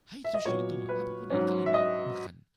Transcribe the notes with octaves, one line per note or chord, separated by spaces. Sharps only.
E5
D#5
A#2 F#3 B3 C#5
B4
G#2 F#3 C#4
E5
D#5